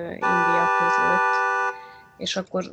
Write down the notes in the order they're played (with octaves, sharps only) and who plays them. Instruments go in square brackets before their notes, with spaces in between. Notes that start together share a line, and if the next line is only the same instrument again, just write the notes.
[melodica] G4 B4 A5